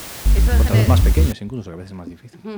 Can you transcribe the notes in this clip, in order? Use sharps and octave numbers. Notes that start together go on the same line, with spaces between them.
G1
A1
C2
A2
F2
A1
D2